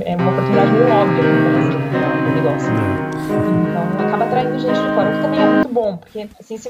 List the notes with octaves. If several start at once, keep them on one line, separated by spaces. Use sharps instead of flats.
C3
D#3 A#3
C3
D#3 A#3
C#3
F#3 C4 D#4
C#3
F#3 C4 D#4
D#3
G#3 D#4 F#4
D#3
G#3 D#4 F#4
D#3
G#3 C4 D#4
D#3
G#3 C4 D#4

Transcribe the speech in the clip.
é, uma oportunidade meio óbvia aqui no Brasil, né, o agronegócio. É. Então, acaba atraindo gente de fora, o que também é muito bom, porque, assim, se